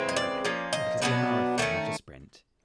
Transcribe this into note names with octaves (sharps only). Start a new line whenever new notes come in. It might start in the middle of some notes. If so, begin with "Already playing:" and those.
Already playing: C#3 E3 G#3 C4
D#5
D5
F3 A#3 C#4
D#5
B2 F#3 B3 D4
D#3 F#3 A3 C#4